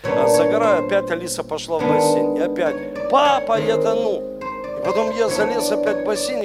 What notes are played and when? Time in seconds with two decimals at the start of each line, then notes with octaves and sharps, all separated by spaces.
0.04 A#2 G3 B3 D4 C#5
0.34 C#5
0.63 C5
1.79 D#3 G#3 B3 D4
2.66 C#5
2.95 D5
3.25 C#5
3.54 D#3 G#3 C4
4.41 C5
4.64 D5
4.84 C5
5.07 C5
5.28 E3 G3 B3 D4 C#5
5.58 D5
5.86 C#5
6.15 D5